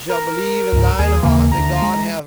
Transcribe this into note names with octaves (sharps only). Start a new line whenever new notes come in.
A#4
C#2 G#2
D#2 G#4
D#2 C#3 E3 A#3
D2 D3 A#5
G#3